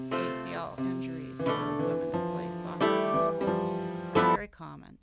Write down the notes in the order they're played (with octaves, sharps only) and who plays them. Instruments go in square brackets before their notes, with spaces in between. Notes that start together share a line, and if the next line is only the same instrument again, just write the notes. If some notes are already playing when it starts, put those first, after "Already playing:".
Already playing: [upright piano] C3
[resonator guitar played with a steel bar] A3 C4 F4 C5
[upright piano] C3
E3
[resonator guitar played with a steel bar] B2 A3 D4 A4 [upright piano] D3
[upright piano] E3
F3
[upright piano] G3 [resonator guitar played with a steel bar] A3 E4 G4 D5
[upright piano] E3
G3
F3
[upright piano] F3 [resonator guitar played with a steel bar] G3 B3 E4 A4